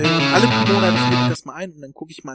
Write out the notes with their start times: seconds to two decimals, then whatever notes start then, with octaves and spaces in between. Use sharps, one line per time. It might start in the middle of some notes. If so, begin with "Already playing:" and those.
0.05 E3
0.20 C#3
0.35 B2
0.50 A2
0.66 A2
0.96 B2
1.11 B2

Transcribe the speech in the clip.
Äh, und alle paar Monate fällt mir das mal ein und dann gucke ich mal